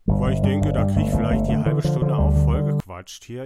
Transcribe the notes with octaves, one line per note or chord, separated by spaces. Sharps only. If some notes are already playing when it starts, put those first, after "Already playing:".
G1 G3
G1
G2 G3
G1
G2 G3
G1 A3
G1 A3
G1 A3
D3 A3
D3 E3
D3 F3
D3 F3
D2 G3
D3
D3